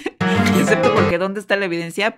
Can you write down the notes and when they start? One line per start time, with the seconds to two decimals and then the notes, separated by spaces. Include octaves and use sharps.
0.21 E3 F#3 A#4
0.35 G2 G#3 A#3
0.53 D3
0.67 E3 C4 E4
0.83 D3 G#4
0.96 G2 D3 D#3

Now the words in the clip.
excepto porque ¿dónde está la evidencia?